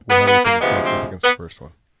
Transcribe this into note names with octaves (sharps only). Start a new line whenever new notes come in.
B3
B3
A#3
D2 C3 F3 G#3 B3
C4
B3